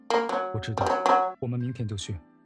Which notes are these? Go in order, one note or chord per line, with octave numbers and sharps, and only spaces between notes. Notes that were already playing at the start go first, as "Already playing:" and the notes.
A#3
F#3
G3
F#3
F#3